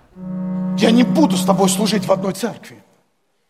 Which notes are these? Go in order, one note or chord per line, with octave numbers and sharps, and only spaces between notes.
D#3 F#3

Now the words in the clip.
Я не буду с тобой служить в одной церкви.